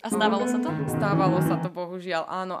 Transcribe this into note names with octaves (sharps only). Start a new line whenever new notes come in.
G#3
A3
B3
D#3
C#3
B2
D#3
C#3
E3
F#3
E3
D#3
E3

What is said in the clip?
A stávalo sa to? Stávalo sa to, bohužiaľ, áno.